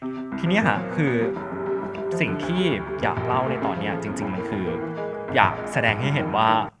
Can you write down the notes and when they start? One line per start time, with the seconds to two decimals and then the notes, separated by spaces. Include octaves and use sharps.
0.02 C3
0.17 C3
0.32 C2
0.46 F3
0.62 A#2
0.76 F#3
0.91 B3
1.07 B3
1.22 G3
1.36 F#1
1.52 F#2
1.66 G3
1.82 G1
1.97 G1
2.12 F3
2.27 D3
2.42 D2
2.57 G3
2.71 D2
2.87 G3
3.02 A#2
3.17 A#1
3.32 A#2
3.47 A3
3.62 C#3
3.77 F3
3.93 F3
4.07 E2
4.22 A2
4.37 A#3
4.53 A2
4.67 A#3
4.82 E3
4.97 G#3
5.13 G#3
5.28 G#1
5.43 A#1
5.58 G#3
5.73 G#3
5.88 A#1
6.03 G2
6.18 D#3
6.32 G2
6.48 D#3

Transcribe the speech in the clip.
ทีเนี้ยฮะคือสิ่งที่อยากเล่าในตอนเนี้ยจริง ๆ มันคืออยากแสดงให้เห็นว่า